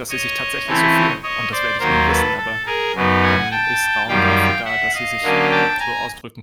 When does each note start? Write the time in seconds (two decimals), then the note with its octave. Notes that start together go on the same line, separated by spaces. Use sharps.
0.10 C#5 D#5
0.66 C#3 E3 A3 C4 E4
1.23 C#5 D#5
1.52 C5 D5
1.80 D#2 D#3 F#3 A#3 A#4 C5
2.08 A4 B4
2.37 A4
2.66 G#4 A#4
2.95 F#2 C#3 F#3 B3 D#4
3.23 F#5 G#5
3.51 G5 A5
4.08 F#2 D#3 G3 F5 G5
4.65 E5 F#5
4.94 D#5 F5
5.23 D3 F#3 A#3 C#4
5.51 G5 A5
5.79 G#5 A#5